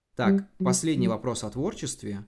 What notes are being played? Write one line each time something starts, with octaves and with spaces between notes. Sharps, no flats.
G3
F#3
F#3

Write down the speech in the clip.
Так, последний вопрос о творчестве.